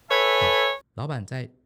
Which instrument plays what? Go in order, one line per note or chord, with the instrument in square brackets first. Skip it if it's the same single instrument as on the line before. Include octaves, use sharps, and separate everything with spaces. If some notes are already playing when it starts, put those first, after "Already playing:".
[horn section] A4 B4 C#5 E5 G#5